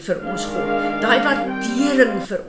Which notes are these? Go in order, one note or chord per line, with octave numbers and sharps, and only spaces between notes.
D#3 G#3 D4 F5
F5
G3 C4 G5
F5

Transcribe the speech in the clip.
vir ons God, daai waardering vir